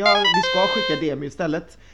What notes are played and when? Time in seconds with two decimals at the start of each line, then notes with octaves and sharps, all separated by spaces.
0.06 F5
0.15 G#5
0.24 B5
0.34 A5
0.43 C5